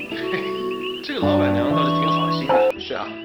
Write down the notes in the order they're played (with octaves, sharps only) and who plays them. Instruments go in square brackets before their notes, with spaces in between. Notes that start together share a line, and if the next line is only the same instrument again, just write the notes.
[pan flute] F#4
[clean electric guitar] G2 [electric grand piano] D4 [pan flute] F#4
[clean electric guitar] E3 [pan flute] C#6
[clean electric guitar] A4 [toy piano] C5 F#5 [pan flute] G#5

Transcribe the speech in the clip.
嘿这个老板娘倒是挺好心的，是啊，